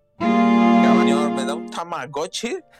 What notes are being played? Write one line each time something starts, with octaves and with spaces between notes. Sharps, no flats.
G3 A#3 F4 G#4